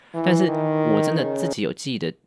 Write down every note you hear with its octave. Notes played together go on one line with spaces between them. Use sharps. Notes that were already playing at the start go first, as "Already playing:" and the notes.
E3
D#3
C#3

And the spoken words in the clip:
但是我真的自己有记得。